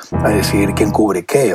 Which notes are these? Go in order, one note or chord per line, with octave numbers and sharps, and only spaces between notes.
F1 E2